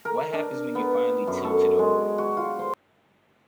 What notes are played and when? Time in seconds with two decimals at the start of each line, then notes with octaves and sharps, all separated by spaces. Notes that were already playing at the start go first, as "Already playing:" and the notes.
0.05 A#4
0.33 D4
0.75 B3
1.27 F#2
1.45 A4
1.79 G#3
2.18 F#4
2.37 F4
2.59 C5